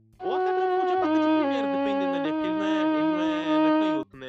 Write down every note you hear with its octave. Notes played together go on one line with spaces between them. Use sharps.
F#4
D#4
C#4
D#4
D#4